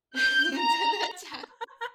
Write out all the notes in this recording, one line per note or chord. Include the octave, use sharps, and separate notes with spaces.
G6
A#5